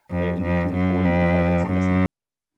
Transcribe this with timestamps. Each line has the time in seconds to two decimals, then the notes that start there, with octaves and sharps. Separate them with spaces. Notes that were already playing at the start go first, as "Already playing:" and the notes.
0.11 F2
0.42 F2
0.74 F#2
1.05 F2
1.67 F#2